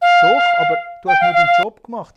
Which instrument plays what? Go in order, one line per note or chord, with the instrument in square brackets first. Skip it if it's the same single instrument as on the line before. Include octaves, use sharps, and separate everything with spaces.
[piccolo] F5
G5
F5
F5
F5